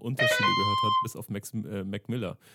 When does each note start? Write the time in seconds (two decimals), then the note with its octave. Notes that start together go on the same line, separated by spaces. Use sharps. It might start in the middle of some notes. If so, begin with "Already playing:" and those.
0.20 D#5
0.31 B4
0.43 C6